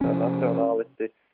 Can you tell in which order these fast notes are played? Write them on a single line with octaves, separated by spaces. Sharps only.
C#4 F3 C3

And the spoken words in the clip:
nacionālisti,